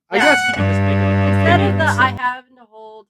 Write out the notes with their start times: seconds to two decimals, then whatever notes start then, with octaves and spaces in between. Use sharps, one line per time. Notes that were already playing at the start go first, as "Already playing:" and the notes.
0.19 F#5
0.56 G2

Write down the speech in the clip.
I guess you could just make it a Instead of the "I have to hold